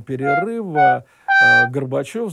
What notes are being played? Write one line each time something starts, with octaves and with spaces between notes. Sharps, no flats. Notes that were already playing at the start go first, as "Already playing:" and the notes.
F5
F#5
G5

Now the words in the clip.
перерыва э, Горбачев